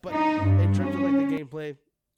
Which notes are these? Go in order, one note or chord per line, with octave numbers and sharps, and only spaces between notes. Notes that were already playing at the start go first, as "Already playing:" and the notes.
D#4
G2
C#4